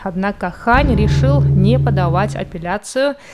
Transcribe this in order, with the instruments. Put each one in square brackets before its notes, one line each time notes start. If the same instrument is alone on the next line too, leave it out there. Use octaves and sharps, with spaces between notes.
[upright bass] D#2 C#3